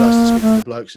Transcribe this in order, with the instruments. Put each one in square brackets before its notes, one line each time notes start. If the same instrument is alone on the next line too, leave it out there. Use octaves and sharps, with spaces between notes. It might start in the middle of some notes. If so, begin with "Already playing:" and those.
Already playing: [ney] A#3
A3